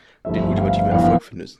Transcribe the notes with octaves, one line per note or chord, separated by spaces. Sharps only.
G1 G2 F3 A3 E5
F5
F2 E3 B3 F5